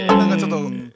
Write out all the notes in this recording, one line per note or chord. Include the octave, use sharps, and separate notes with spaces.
G3 C#4 A4 C5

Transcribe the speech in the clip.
なんかちょっと、